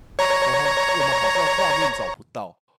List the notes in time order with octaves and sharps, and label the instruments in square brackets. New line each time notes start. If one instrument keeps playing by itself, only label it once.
[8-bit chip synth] C#5 A#5